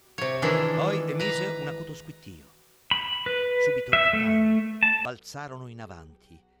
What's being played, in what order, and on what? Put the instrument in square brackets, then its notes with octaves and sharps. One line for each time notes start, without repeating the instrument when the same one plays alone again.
[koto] C3 C#5
D#3 E3 G#3 D4 E4
B4 A#5
[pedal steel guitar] B5
B4
E5
A3
A5